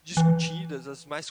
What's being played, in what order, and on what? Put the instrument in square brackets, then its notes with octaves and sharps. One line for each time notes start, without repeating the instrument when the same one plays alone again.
[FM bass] E3